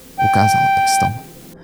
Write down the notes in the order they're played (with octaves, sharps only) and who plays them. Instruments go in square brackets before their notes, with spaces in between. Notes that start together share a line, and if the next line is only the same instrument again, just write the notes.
[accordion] G5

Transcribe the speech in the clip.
ukázal prstom.